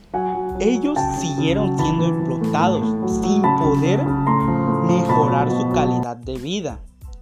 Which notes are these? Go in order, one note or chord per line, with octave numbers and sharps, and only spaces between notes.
F#3 F#5 G#5
F#3
F#3
F#3
C#3 G5 A5
C#3
C#3
F#3
E3 A5 B5
E3
E3
A2
A2
A2
F#3
F#3
C#3 A5 B5
C#3
C#3
C#3
A2 A#5 C6
F3
A2
F3
B2 A5 B5
F#3
B2
F#3